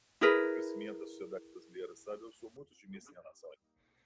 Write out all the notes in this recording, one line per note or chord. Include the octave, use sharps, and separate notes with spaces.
E4 G#4 A#4 B4